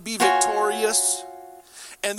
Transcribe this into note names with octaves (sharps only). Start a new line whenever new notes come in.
F4 F#4 C#5 G#5